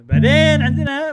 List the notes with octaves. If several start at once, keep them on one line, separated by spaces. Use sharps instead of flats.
F#2 D3 A3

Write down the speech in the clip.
بعدين عندنا